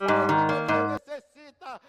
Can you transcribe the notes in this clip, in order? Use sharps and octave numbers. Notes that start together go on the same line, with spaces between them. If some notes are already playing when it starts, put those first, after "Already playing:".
Already playing: G3
G#2
D#3
A#3
G#2